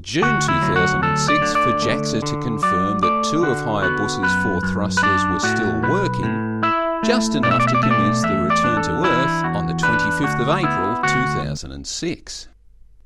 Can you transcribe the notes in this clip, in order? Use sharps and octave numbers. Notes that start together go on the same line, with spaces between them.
D2 F#4
E4
F#3
F#4
D2 A4
D5
D3
D5
A3
D3
F#3 D5
A3 D5
D3 F#4
B3 F#4
F#2 B4
F#2
B4
D4 D5
A2 F#4
B1 B4
A2
E4 E5
A3
B2 D5
E5
D5
E5
D5
A3 E5
D5
E2 E5
D5
D4
A4
E3 E4
E2 F#4
D4 B4
D2 F#4
B3 E4
D2 F#4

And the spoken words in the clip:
June 2006 for JAXA to confirm that two of Hayabusa's four thrusters were still working, just enough to commence the return to Earth on the 25th of April 2006.